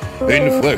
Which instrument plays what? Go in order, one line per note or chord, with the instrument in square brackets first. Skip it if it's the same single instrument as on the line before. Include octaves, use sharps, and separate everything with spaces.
[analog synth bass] C4
D4
C4